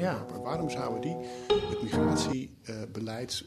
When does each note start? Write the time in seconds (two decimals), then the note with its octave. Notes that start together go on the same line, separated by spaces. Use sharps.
0.14 B2
1.50 G#4
1.92 F1 D#3 A#3